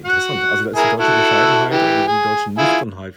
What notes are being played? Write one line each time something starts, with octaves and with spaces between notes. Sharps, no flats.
F#4 F#5
E4 G#4 A#4
E4 F#4 A4
E3 G4
G#4
E4 F4 G#4